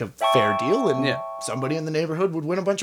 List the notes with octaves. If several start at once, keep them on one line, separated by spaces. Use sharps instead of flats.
C#5 E5 G5 A5 C#6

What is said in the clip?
a fair deal and Yeah. somebody in the neighborhood would win a bunch